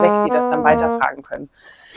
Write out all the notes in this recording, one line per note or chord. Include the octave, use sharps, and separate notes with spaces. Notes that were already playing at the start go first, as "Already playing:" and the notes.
Already playing: G#3
B3
A#3